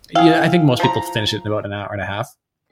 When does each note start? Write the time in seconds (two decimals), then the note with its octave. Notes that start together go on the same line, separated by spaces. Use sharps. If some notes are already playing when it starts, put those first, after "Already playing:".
0.15 E4 G#4 F5 G5
0.80 F3 A#5